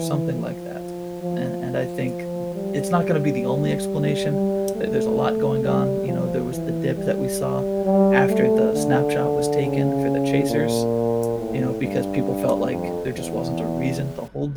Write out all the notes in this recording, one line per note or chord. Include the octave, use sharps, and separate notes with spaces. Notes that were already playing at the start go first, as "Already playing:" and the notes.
Already playing: E3
F3
F3
G3
G3
A3
G3
F3
E3
G3
G3
A3
D3
C#3
A#2
A2
G2
F2
E2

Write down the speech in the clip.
something like that. And and I think it's not going to be the only explanation. There's a lot going on. You know, there was the dip that we saw after the snapshot was taken for the chasers you know, because people felt like there just wasn't a reason to hold